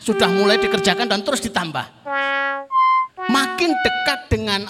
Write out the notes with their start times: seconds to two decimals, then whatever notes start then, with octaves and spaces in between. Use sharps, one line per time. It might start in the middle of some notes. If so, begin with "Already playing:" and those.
0.10 G4
2.06 C#4
2.71 C6
3.18 F#4
3.69 F#5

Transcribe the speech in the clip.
sudah mulai dikerjakan dan terus ditambah. Makin dekat dengan